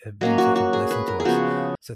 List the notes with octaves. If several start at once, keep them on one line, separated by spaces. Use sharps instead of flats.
F#3 A#3 C#4 D#5
F#4
F#4
G#4
B4
A#4
G#4
C#3 F3 B3 F#4